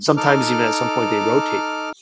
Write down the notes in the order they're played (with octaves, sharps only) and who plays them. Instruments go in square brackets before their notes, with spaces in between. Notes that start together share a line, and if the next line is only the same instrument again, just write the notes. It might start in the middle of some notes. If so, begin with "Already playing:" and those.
[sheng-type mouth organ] D#4 A4 D6 F6